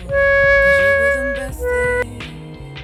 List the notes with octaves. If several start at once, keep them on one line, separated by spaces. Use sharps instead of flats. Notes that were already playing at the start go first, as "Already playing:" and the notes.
C#5
B4